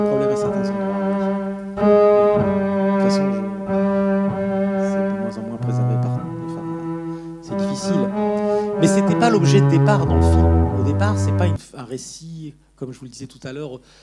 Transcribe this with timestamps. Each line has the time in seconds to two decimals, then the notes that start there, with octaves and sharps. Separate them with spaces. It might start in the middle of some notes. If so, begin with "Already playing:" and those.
Already playing: G#3
0.50 G3
1.77 G#3
2.41 G3
3.68 G3
4.32 G3
5.59 B2
6.23 E3
7.50 G3
7.82 G3
8.14 G#3
8.77 G3
9.09 E3
9.41 C#3
10.04 E2
10.68 G2